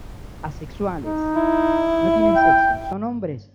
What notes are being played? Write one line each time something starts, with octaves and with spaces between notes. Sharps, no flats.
D#4
E4
G5